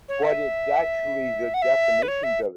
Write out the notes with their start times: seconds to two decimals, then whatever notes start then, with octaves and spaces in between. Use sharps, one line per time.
0.09 C#5
0.23 E5
1.54 F#5
1.62 E5
2.03 B4
2.08 C#5
2.23 E5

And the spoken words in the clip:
what it actually, the definitions of